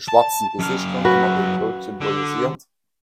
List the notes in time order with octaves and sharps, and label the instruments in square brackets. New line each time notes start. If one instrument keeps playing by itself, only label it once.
[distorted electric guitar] A5
F#2 F5
[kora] F#4 B4
[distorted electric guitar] D3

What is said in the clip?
schwarzen Gesichtern, immer den Tod symbolisierend.